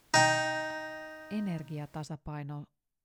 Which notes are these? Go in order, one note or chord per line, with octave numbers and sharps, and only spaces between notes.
D#4 G5